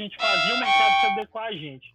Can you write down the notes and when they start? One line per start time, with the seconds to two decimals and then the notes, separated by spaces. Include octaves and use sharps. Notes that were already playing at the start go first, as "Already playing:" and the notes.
0.20 E5 F5
0.64 G5 C#6